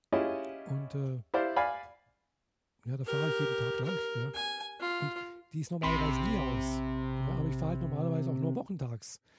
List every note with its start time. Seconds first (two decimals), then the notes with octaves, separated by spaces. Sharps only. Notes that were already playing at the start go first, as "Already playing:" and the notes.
0.12 C#4 E4 F4 G4 G#4 D#5
1.34 E4 G4 C5 D5 F5
1.56 D5 F5 G#5 B5
3.05 G4 A#4
3.84 A#4
4.34 G#5
4.80 F4
5.83 A#1 C3 B5 C6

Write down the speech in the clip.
Und äh, ja, da fahre ich jeden Tag lang. Gell? Und die ist normalerweise nie aus. Gell? Aber ich fahre halt normalerweise auch nur wochentags